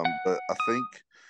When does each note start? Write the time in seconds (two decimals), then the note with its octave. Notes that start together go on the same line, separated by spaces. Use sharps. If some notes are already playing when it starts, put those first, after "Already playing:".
0.05 F#5
0.60 D#6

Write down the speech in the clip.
Um, but I think